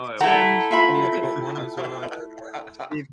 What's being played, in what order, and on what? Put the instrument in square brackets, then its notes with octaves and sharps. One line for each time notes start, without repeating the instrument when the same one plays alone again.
[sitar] A3 E4 [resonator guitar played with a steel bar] F#5 A#5
[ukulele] F4 E5 B5